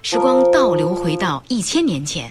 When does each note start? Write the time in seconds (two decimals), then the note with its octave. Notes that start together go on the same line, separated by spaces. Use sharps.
0.12 F3 A#4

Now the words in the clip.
时光倒流回到一千年前。